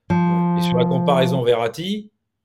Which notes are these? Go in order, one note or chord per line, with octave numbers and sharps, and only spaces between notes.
F3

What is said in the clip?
Ouais. Et sur la comparaison Verratti,